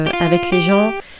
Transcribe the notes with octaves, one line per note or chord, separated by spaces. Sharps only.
G4
F4
G4